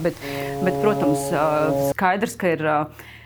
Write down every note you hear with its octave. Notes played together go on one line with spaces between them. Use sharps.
C#3
C#3